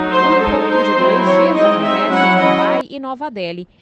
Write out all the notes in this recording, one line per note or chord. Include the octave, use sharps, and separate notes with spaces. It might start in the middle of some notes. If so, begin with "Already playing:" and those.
Already playing: F#3 A3 D#4
C5
G#3 D#4 A4
C5
F#3 C4 E4
C#5
G#3 C4 D#4 D#5
E5
F#3 C#4 E4 F#5
D#5